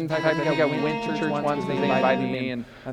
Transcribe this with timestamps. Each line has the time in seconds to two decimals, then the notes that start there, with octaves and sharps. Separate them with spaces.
0.10 E4
0.43 D#4
0.76 A3 A#3
1.10 G#3
1.27 G#3
1.43 A3
1.60 F#3
1.77 G3 A#3